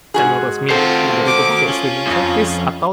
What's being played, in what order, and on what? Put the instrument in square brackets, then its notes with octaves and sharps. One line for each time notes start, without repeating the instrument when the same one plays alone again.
[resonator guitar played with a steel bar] G#2 F#4 G#4
[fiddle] C4 F4 [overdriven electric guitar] F#4 C5 [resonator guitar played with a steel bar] A4
[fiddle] D6
C#4 F4
[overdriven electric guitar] C2 F2